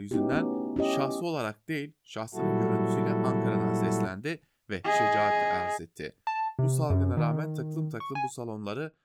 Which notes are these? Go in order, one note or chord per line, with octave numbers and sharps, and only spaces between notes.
B3 C#4 D#4 E4 F#4 G4
A3 B3 C#4
C#4 E4 G4 D#5
A#2 F#3 G3 E4 F#4 A4
G#4 D#5
A5
C3
F#2
D#3
C#6
G#5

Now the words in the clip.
yüzünden şahsı olarak değil şahsının görüntüsüyle Ankara'dan seslendi ve şecaat arz etti. Bu salgına rağmen taklım taklım bu salonları